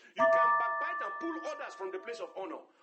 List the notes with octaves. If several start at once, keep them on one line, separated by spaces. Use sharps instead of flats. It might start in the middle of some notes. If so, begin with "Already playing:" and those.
E5 A#5 D6 A6